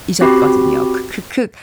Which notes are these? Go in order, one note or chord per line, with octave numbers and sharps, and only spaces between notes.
C4 F#4 G4 B5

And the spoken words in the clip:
잊었거든요. 크크크.